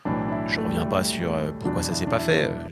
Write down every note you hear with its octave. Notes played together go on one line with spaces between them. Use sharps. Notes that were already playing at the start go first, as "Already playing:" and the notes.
B1 A2 E3 D4
D4
E4
A3
G3
A3
G3
A3
E2 B2 F#3 D4
E4
D4
E4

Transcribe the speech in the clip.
Je ne reviens pas sur euh, pourquoi ça s'est pas fait. Euh,